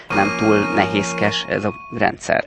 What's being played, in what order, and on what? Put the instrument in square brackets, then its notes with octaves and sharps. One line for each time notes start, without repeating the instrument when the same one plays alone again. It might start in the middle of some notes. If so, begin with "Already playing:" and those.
[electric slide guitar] F3 A#3 [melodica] C#4 A#4 [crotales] C#6 D#7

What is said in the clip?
Nem túl nehézkes ez a rendszer.